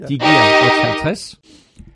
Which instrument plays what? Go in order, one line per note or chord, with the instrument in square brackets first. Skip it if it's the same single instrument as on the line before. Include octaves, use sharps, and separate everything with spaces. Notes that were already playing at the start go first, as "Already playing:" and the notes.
[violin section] D#4 G4 A#4 D#5